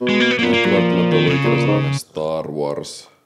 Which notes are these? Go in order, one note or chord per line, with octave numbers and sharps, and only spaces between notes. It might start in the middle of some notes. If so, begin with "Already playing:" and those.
Already playing: B2
G#3
A#3
B3
A#3
A#2 B3
A#3
F#3
F3
D#3
C#3
A#2
A#2
G#2